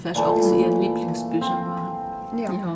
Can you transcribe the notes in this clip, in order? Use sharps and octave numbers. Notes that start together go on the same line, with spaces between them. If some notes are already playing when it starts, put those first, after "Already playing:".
A#2 E3 A3
C4